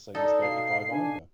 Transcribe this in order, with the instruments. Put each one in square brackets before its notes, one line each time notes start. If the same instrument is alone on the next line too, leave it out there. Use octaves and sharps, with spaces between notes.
[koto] D#4 A4 [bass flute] D5
[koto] B2 [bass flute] F5 [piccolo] C7
[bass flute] D4 [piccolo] G#5